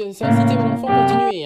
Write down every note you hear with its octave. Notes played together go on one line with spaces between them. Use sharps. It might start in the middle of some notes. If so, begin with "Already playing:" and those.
A2 C#3 A#3
F#2 C3 G4